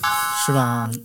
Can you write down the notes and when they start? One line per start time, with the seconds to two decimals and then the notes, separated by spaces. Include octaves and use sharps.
0.03 G#5 C6 D6 E6 F#6 G#6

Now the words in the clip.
是吧？